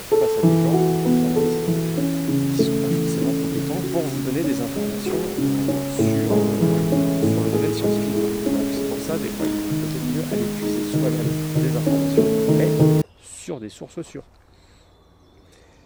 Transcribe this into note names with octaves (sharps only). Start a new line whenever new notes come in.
A4
E3
F#4
B3
A4
E3
C#4
C#3
A3
E3
C#4
C#3
F#4
C#3
C#4
G#3
F#4
C#3
C#4
A2
G#3
E3
C#4
A2
G#4
G#3
E4
C#4
G#4
G#3
D#4
D#3
B3
G#3
D#4
D#3
D#3
D#3
C#4
A3
D#3
D#3